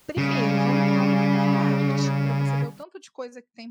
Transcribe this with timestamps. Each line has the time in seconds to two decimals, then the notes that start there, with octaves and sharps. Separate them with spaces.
0.17 C#3 G3